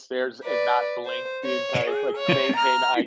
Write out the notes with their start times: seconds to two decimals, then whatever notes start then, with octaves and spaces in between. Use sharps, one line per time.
0.45 B4 D5
1.05 C5
1.45 C#5
1.86 G#4
2.18 C#5
2.57 A#5 F6